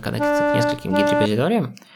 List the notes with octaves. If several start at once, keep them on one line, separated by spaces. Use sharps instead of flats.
D4
D4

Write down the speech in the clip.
коннектиться к нескольким гид-репозиториям,